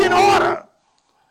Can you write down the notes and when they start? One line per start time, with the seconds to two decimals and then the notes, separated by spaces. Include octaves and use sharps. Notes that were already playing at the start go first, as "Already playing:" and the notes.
Already playing: C2 A#2 F3 F4 G#4
0.16 G4